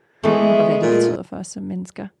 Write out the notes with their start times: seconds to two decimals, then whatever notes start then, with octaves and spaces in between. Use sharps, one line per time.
0.23 E3 G#3 A3 B3
0.82 A#2